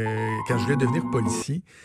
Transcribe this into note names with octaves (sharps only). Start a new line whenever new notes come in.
A5
A#5
B5
C6
A#2 F#3 B3 B5 C#6
A#5 C6
C#6
A2 F3 A3 A#5 C6